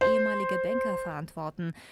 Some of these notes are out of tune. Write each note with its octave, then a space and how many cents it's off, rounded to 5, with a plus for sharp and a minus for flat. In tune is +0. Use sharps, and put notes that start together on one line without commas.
C5 +0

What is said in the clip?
ehemalige Banker verantworten,